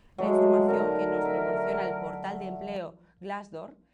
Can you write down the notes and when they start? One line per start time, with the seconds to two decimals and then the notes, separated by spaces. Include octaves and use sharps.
0.18 F#3 G#3 A3
0.68 D3 D#4 A#4
1.25 E5